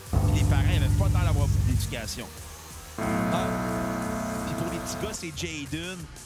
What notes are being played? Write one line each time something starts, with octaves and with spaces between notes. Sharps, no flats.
A1 D2 G2
B1 A2